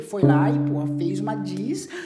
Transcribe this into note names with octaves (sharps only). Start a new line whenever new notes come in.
C#3 D4